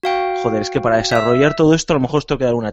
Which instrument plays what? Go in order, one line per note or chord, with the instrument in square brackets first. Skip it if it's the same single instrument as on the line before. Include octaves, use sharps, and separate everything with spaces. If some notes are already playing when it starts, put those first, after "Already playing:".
[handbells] F#4 F5 G5
E5 E6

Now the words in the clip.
joder, es que para desarrollar todo esto a lo mejor os tengo que dar una